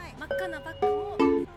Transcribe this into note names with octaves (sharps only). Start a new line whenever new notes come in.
C#5
G#4 F#5
C#4 F4 A4 D6